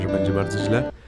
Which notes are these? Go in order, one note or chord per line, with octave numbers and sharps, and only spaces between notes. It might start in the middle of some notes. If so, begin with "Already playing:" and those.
Already playing: G2 E3
D4
G4
G4
D2 D3 D4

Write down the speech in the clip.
że będzie bardzo źle.